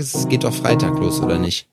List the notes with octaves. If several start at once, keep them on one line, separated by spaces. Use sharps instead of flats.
C3 D#3 F#3
C#2 C3 D#3
B2 F#3 B3 D#4